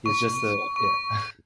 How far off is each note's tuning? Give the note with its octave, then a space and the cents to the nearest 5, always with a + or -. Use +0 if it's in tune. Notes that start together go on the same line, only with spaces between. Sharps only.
C#6 +20
C#6 +15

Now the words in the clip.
he's just a yeah,